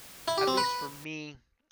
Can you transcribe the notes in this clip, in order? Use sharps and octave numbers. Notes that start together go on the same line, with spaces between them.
E4
G4
C4
B4